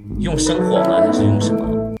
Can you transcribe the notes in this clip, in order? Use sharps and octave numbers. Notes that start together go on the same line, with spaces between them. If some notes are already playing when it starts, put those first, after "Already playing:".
Already playing: G#2
G#1
D#3
B4
F#3
A4
C#4 E4
E4
A3 D#4
B3
G#2 G#3
E3 A3
A1 A3